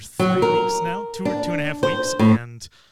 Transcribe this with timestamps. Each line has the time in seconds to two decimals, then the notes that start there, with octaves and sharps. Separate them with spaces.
0.19 F#3
0.42 A#4
1.25 D4
1.83 C5
2.19 A2